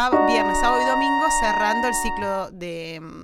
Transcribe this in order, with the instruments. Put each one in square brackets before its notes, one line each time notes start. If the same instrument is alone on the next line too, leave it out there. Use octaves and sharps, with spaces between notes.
[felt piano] D4 F#4 D#5 [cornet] A#5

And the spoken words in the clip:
viernes, sábado y domingo cerrando el ciclo de,